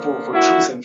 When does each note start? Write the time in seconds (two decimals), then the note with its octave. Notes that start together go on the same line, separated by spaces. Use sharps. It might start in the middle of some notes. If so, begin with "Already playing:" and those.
Already playing: D3 F3 A#3
0.32 E4 F#4